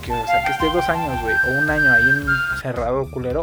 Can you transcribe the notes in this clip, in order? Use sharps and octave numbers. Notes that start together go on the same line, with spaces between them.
A5
F5
G5
C6
G5
A5
G5
G6
G6
F6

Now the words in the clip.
Que, o sea, que esté dos años, güey, o un año ahí en cerrado culero,